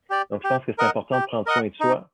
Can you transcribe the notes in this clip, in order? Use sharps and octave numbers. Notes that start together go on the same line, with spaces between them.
G4 D5
G4
A#4 D#5 F#5
G4
A#4 D#5 F#5
D#4